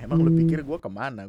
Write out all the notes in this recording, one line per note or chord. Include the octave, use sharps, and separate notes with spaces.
E3